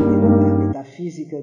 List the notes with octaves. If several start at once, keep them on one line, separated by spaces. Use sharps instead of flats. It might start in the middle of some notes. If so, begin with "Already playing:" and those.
Already playing: G2 D#3 G3 A#3
G2 D#3 G3 A#3